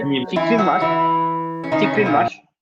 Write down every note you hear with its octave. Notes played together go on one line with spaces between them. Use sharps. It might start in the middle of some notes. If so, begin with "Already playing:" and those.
Already playing: F#3
E3 E4
F#3 F#4
E3 E4
C#4
D#3 D#4
C#3 C#4
B2 B3
A#2 A#3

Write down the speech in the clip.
Eminim. Fikrin var. Fikrin var